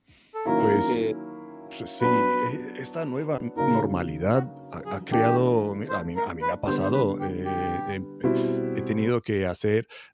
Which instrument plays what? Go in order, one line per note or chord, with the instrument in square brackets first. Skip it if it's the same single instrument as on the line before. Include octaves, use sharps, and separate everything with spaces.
[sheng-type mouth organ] A4
[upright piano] D#3 F#3 A#3 C#4 E4 [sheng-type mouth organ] A#4
[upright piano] F#3 B3 D4 [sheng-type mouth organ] B4
[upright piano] C#3 F#3 A#3 D#4 [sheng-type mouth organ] A#4
[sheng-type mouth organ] F#4
G#4
[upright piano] E3 A3 D4 F4 [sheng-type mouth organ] G4
[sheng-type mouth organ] C5
A#4
B4
[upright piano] D3 G3 B3 [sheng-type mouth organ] C5
[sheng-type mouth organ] C5
B4
G4
G4
[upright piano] B2 G3 C4 E4